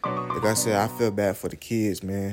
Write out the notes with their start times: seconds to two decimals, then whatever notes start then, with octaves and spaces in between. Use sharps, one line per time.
0.04 B2 F#3 B3 D4 C6 D6
0.17 C#6 D#6
0.30 C6 D6
0.43 A#5 C6
0.56 B2 F#3 B3 D4